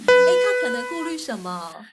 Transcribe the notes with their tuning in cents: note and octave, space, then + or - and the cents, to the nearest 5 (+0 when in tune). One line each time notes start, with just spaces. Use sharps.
B4 +10